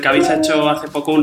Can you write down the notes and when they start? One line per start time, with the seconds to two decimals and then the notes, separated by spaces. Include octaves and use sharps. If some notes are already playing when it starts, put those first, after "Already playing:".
0.10 C5
0.16 F4
0.23 F#5
0.29 D#5
0.36 D#4